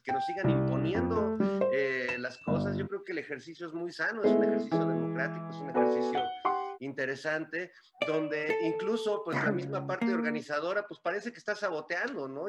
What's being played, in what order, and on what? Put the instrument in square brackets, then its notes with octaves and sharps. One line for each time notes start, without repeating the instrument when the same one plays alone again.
[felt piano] G5
C2
F2
A3
G3
C5
E7
G1
[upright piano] G#3 A3 B3 E4
E3 G#3
B3 F#4 A4 B4 D5 G#5
F#5 G7
G4 F#5 C6
[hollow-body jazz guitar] D5
A4
C#2
A#3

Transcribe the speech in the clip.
¿Que nos sigan imponiendo eh, las cosas? Yo creo que el ejercicio es muy sano, es un ejercicio democrático, es un ejercicio interesante, donde incluso pues la misma parte organizadora pues parece que está saboteando, ¿no?